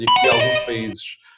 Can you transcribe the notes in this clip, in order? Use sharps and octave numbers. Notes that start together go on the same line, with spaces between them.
B5
F#5
C5
D5
D#5